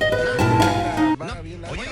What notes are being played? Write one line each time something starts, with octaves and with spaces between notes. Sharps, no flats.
D#5
B4
A#2 E4 A5
E4 F5 G#5
D#4